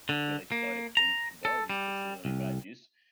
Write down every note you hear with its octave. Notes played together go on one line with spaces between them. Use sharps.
D3
A#3
A#5
A4
G3
C2